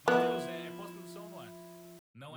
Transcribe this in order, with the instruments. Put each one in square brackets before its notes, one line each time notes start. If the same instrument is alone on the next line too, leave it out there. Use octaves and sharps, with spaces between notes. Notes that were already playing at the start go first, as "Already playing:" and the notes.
[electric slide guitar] F3 E4 [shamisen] B3